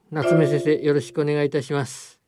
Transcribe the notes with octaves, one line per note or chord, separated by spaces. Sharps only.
F4 C5 D5 E5 D6